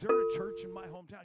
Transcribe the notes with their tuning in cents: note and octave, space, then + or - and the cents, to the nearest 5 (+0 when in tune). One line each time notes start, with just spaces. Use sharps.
F4 +0 A4 +35